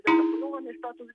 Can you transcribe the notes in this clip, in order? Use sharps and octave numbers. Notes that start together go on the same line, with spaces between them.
D#4 E4 G#4 A#5